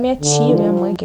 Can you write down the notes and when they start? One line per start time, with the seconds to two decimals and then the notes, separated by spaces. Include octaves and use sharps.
0.21 D3
0.53 F3